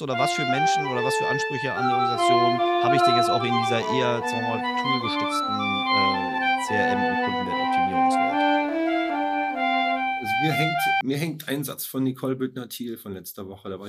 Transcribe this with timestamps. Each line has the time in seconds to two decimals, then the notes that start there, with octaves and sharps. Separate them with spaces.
0.12 F4 F5
0.53 G4 G5
0.84 B5
0.94 A4 A5
1.35 A5
1.76 G4 F6
1.83 E6
1.91 D6
1.98 E6
2.17 F4 C6
2.58 F4 D6
2.89 F6
2.99 E6
3.40 G4 D6
3.51 C6
3.61 D6
3.81 A3 B5
4.15 B5
4.21 B3 A5
4.42 A5
4.63 B5
4.74 B5
4.84 C6
4.99 C6
5.03 D4 D6
5.15 C6
5.23 D6
5.31 E6
5.45 C4
5.58 D6
5.85 C6
6.13 A5
6.32 A5
6.41 G5
6.57 B5
6.67 B3 A5
6.89 B5
6.95 A5
7.11 A5
7.22 B5
7.49 C4 B5
7.69 G5
7.90 C4 G5
8.11 F5
8.31 D4 G5
8.72 E4
8.85 F5
9.13 D4 G5
9.54 C4 F5
9.95 G5
10.23 G5
10.50 F5
10.77 G5